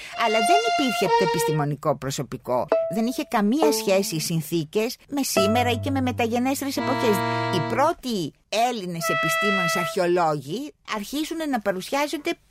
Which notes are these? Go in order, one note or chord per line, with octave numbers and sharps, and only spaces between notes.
F5
A#4
E5
A3
G2 E5
A#2 A#3 E4
E5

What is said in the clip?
Αλλά δεν υπήρχε το επιστημονικό προσωπικό. Δεν είχε καμία σχέση οι συνθήκες με σήμερα ή και με μεταγενέστερες εποχές. Οι πρώτοι Έλληνες επιστήμονες αρχαιολόγοι αρχίζουν να παρουσιάζονται